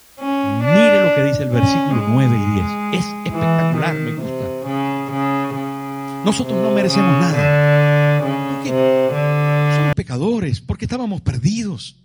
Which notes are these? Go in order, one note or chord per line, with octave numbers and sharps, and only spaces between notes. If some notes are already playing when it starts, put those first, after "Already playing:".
C#4
D4
C#4
G#3
E3
D#3
C3
C#3
C#3
C#3
C3
C#3
D3
C#3
C3
D3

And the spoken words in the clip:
Mire lo que dice el versículo 9 y 10. Es espectacular, me gusta. Nosotros no merecemos nada. Porque somos pecadores, porque estábamos perdidos,